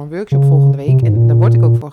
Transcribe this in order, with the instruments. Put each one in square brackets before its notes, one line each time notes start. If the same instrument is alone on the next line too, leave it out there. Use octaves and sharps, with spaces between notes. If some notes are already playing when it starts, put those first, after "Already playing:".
[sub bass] C#3
C3
A#2
G#2
A#2